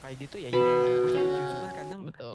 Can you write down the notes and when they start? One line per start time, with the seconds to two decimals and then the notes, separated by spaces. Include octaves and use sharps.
0.53 B2 A5 B5
1.15 C#4 F#4